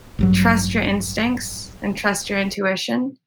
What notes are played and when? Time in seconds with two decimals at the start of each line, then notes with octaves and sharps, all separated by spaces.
0.19 A1 G2 F#3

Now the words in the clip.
trust your instincts and trust your intuition.